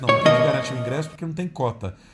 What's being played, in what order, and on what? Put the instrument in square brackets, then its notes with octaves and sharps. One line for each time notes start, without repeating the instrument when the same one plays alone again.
[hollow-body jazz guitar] C#2 C#5
B2 A#3 D#5